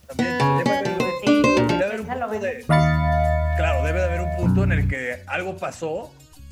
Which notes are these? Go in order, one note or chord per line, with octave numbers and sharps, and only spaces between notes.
B3
C#3
C#4
F3
C5
D4
C5
A#2
F3
D#2 D#5 F5 B5 A6 C#7
B1 F#2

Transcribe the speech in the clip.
También, o sea, ya va a haber, pues sí, debe haber un punto de, pues. Claro, debe de haber un punto en el que algo pasó